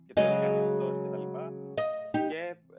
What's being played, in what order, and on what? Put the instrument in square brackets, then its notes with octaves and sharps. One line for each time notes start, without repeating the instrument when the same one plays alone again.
[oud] C#3 F#3 G#3 [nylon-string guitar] G#4 D#5
[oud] D#5
[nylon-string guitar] D#4 [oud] G4